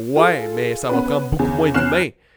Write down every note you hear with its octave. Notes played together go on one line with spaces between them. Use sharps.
F4 G#4 A4
B3 C#4 B4
E2 C#3
E2 C#4 F6 F#6 C7 E7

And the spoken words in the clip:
Ouais, mais ça va prendre beaucoup moins d'humains